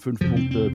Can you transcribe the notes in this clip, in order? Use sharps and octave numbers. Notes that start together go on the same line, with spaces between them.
F2 C3 F3
C4
C4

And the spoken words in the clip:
fünf Punkte